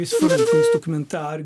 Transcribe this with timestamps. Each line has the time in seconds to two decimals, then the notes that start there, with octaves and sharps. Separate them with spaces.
0.12 A#4
0.21 D#4
0.29 C5
0.38 A4
0.46 A#4